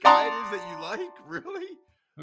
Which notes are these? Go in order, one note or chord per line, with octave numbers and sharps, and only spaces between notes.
D5 F#5 A5 A#5 C6 D#6